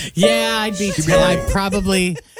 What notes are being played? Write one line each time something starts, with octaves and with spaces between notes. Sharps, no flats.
D5
C#5